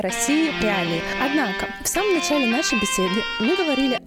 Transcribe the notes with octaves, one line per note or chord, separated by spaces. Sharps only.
A#3
G3
F3
F3
G3
F3
G3
C4
F4
F4
G4
C5
A#4
G4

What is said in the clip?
России реалии. Однако, в самом начале нашей беседы мы говорили